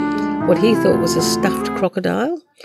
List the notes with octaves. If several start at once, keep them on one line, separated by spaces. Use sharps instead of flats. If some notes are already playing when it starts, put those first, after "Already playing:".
Already playing: D2 C#3 F3 D4
G#3
E3 D#4
F4
C3
E4
D2 F4
D2
C4 F#4
G#4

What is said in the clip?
what he thought was a stuffed crocodile.